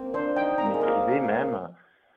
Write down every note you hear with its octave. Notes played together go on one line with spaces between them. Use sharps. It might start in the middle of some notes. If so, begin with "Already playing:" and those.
Already playing: A#3 C4
D4 C5
D#4 G5
C4 A#5
A#3
G#3
A#3 A#4
A#4
F5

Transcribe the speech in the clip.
beaucoup méprisé même.